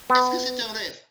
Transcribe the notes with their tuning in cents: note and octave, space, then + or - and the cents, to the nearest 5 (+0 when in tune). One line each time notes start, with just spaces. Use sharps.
B3 +30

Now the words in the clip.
Est-ce que c'est un rêve?